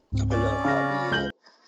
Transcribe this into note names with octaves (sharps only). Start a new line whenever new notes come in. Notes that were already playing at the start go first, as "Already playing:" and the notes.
C#2 G#2 C4
C#4 D5
C#3 F5 F6 A#6
C#2 G6 F#7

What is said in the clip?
الإرهابية